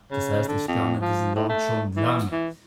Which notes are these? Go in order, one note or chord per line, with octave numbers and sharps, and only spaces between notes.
C#3
D3
F2
F3
A2
A3
E3
E3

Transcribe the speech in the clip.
Das heißt, ich plane diesen Launch schon lange